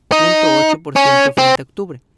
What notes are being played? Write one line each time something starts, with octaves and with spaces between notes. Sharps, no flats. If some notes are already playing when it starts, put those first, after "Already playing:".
D#4
C#4
C4